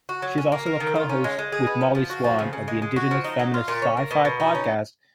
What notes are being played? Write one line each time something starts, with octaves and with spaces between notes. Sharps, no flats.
F#4
F#3
C#4
A#3
A#4
D#3
F4
C#4
G#3
G#3
G#4
B3
F3
F3
F#4
F3
C#3
C#3
G#3
G#3
F#4
F3
D#4
F#3
F4
A#2
C#4
A#3
B2
B2
D#4
C#4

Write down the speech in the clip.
She's also a co-host with Molly Swain of the Indigenous Feminist Sci-Fi podcast